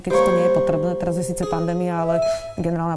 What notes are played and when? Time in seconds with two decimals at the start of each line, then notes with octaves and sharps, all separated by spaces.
0.10 G3 A#3 C5 C#5
1.43 G#4
1.98 E5
2.22 G#5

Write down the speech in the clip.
keď to nie je potrebné. Teraz je síce pandémia, ale generálna